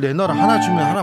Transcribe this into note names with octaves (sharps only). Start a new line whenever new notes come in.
A2 E3 A3 D4 A5
G5
F#5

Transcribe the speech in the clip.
내놔라. 하나 주면 하나